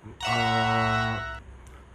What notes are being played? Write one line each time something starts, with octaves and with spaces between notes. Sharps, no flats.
E5 F#5 A#5